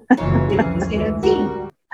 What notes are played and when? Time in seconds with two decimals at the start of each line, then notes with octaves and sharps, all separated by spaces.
0.17 F#1 G#2 E3 F4 C#5
0.50 C2 F2 E3 C4 C#4
0.87 D2 G#2 E3
1.23 G3 F#4 A#4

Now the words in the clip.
Que ser así.